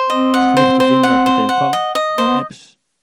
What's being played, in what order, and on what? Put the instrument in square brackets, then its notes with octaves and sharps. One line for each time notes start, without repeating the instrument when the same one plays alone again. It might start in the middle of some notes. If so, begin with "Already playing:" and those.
Already playing: [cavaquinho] C5
[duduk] C4 [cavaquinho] D#5
[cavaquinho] F#5
C5
C5
F#5
C5
F#5
D#5
D#5
[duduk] A#3 [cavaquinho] C5
[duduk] B3